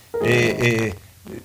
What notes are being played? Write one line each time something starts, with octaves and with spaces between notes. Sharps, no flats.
A#4
G#1 G#4
G#1